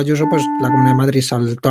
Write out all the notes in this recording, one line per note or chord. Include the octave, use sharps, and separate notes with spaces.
D4
D4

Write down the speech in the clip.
Ayuso, pues la Comunidad de Madrid saltó